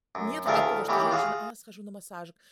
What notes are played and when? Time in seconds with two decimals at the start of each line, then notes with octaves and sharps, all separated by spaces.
0.15 F#2
0.46 D2 A2 A3 F4 G#4 A#4
0.88 D#3 E3 B3 C#4 G4
1.11 F4 F#4 G#4